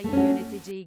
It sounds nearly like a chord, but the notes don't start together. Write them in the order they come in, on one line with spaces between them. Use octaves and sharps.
A3 D4 C#4 F#4